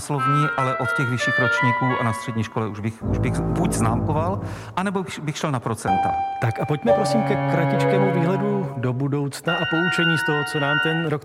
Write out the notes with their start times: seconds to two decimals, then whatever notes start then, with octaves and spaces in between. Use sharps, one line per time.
0.18 C4
0.42 A#4
0.58 E5
0.83 A#4
1.20 D5
1.43 A#4
1.57 B5
1.89 C#5
3.02 A1 G2
5.87 G5
6.87 C#3 D5 G5
7.74 B4
9.48 F#5 A#5 F6